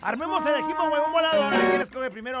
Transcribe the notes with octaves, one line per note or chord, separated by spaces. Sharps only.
D#4
G#3 C#5
G3 A#3 F#4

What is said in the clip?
Armemos el equipo, güey, un volado, órale, ¿quién escoge primero?